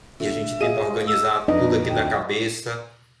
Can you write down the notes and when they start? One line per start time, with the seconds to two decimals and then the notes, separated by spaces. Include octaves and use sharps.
0.20 D3 E5
0.61 F4 G#4 D#5 D#7
1.07 E6
1.48 F2 D4 D#4 B4 D#5
1.89 D2 G5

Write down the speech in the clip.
e a gente tenta organizar tudo aqui na cabeça.